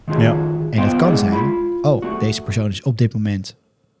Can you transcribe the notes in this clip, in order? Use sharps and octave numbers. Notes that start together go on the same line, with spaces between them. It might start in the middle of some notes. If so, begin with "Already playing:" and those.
D#3 A3 F4 F#4 G#4
B3 F4 C5 D#5 F5 G5
G#3 E4 G#4 D5 F#5
F4 B5
A3 F#4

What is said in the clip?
ja, En dat kan zijn, oh, deze persoon is op dit moment,